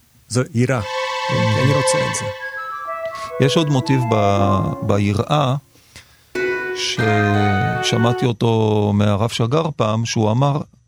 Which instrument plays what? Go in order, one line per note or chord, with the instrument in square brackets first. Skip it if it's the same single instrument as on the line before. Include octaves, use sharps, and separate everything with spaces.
[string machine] C5 A5 B5 C#6
[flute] G#6
E6
D6
E5
C#6
B4
E4
A5
F5
[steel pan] C#4 F4
[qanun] F#4 B4
[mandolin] D4 D#4 F4
[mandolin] A4 [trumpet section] D#5 F#5
[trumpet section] F#4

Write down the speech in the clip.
זה יראה. כן? כי אני רוצה את זה. יש עוד מוטיב ביראה, ששמעתי אותו מהרב שגר פעם, שהוא אמר,